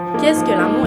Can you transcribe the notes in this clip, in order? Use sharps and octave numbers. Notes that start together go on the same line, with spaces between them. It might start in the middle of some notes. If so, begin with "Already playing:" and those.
Already playing: F3
A#3 D#4
F3
A#3 D#4